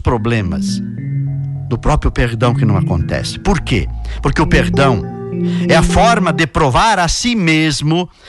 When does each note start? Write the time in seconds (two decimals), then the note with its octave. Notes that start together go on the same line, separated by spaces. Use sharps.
0.11 A#2
0.40 G3
0.68 A#2
0.98 C#3
1.27 G1
1.55 G1
1.85 G1
2.13 G1
2.42 C#3
2.71 E3
3.00 A2
3.29 A2
3.58 A1
3.87 A1
4.16 A1
4.45 F3
4.74 G4
5.03 A#2
5.32 F3
5.61 F3
5.89 G4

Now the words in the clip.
problemas do próprio perdão que não acontece. Por quê? Porque o perdão é a forma de provar a si mesmo